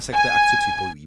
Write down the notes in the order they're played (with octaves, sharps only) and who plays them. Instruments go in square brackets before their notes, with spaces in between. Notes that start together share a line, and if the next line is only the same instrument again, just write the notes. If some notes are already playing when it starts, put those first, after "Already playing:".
[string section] G#5